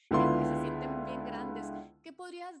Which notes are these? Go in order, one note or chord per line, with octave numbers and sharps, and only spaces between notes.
C#2 D3 B3 E4 F4 C6